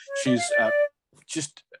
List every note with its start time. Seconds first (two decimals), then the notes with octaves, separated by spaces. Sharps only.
0.08 C#5
0.25 D5
0.37 F5
0.49 D5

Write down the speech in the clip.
She's uh, just